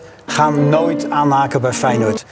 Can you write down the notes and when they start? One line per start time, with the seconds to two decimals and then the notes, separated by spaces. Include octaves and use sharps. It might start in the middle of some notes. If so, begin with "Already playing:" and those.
0.28 A#3
0.45 D4
0.58 C4
0.69 D4
1.72 A#3
1.88 A3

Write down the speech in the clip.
gaan nooit aanhaken bij Feyenoord.